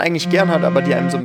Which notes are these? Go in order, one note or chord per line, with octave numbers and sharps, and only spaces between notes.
F3